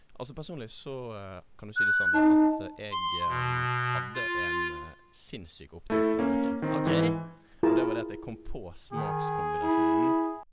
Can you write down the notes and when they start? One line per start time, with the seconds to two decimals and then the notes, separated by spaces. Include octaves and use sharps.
1.76 F#6
2.14 D#4 A5
2.92 C6
3.27 B2
4.14 F4
5.90 A3 E4 A4
6.19 A#3 C#4
6.62 D#3 C4
6.86 G#2 E3
7.63 E4 F4 G#4 A#4 A5 A#5
8.93 D#3 G#4
9.63 E4